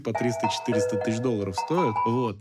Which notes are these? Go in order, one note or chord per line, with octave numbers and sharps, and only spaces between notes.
E5 G#5
F#5 A#5
B4 D#5
D#5 F#5
F#5 A#5
G#5 B5
G#5 B5